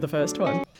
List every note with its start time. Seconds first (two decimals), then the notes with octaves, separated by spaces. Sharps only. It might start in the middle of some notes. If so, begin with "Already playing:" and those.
Already playing: D3
0.17 F#3 A3 D4 A4
0.47 C#4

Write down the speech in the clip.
the first one.